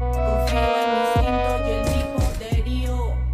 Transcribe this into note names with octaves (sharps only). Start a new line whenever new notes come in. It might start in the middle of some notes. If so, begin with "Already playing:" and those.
Already playing: B3
E5
A#3 D#5
B4
B3 D#5
C#4